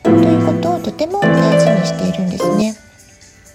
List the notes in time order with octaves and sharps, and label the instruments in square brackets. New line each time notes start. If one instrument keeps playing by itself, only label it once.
[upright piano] A2 F3 B3 E4 [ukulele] E5
[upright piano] E3 A3 C4 [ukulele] D5
[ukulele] C5
D5
E5
[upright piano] D3 F3 [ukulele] C5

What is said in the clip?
ということをとても大事にしているんですね。